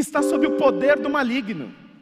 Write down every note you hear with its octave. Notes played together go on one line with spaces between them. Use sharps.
D4 G4 C5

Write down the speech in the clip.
está sob o poder do maligno,